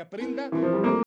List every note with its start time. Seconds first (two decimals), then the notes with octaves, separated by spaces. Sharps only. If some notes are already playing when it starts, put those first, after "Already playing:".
0.20 C4 E4 A#4
0.52 E3 C4 E4 A#4
0.63 F3
0.73 G3
0.84 A3 A#3 C4 F4 A4